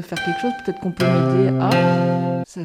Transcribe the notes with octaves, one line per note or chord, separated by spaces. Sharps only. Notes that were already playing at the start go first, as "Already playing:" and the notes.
G5
C3
F3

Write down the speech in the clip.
faire quelque chose, peut-être qu'on peut, m'aider à... Ça